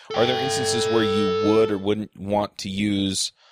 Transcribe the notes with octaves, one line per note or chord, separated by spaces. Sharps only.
A4 G5